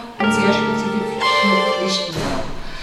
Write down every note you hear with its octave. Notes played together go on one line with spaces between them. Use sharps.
D2 A2 G4 A4 A#4
A4 C5 D5 C6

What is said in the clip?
und sehr spezifische Pflichten haben.